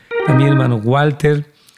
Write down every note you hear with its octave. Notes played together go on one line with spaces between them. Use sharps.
A#4
G4
D#4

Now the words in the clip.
También hermano Walter,